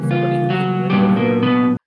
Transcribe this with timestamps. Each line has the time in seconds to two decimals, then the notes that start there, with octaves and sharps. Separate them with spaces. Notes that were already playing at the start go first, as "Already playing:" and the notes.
Already playing: C#3 E3 G3 A#3 C#4
0.11 F4
0.50 F#3 F#4
0.90 A#2 F#3 G3 B3 D4 G4
1.16 A#3 A#4
1.43 B3 B4